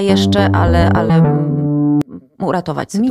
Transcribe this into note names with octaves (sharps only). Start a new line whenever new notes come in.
G2
G2
E2
G2
A2
E3
D3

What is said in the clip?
jeszcze, ale, ale uratować sytuację.